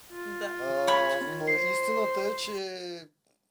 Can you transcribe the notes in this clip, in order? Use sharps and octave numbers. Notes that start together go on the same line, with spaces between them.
F4
C#5 G#5 B5
C5 C6 C7